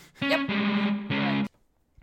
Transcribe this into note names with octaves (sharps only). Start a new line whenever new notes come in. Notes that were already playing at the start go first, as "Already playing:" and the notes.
C#4
G3 G#3
G#3 C#4